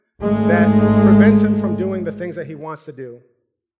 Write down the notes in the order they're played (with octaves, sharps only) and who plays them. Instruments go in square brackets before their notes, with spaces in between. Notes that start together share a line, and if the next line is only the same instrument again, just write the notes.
[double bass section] G#1 G#3 A3